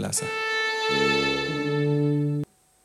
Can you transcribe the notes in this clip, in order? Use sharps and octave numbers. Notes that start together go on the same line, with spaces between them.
A4
C#2
D3